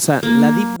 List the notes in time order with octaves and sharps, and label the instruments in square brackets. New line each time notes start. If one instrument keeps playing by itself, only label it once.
[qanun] A#3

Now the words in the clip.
sea, la Deep